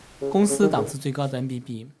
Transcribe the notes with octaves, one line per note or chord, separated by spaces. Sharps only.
C#3
C#3
D#3
C#3